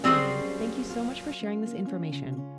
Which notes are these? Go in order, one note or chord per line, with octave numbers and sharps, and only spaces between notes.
G3 C4 F#4 G#4 C5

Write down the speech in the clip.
blowing. Thank you so much for sharing this information.